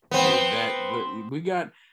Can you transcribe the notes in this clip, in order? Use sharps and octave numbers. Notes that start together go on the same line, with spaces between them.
B3 C4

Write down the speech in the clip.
dude, that the, we got